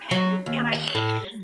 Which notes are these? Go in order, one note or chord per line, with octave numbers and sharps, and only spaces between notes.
F#3
D#2
A2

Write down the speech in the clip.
pen and I wrote this